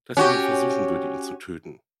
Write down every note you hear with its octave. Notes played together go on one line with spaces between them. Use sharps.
C#4 F#4 G4